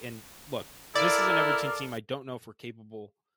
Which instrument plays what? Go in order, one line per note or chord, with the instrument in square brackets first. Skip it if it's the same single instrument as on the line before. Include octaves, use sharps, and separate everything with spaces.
[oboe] E4 [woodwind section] A4 A#4 F5 [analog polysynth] D5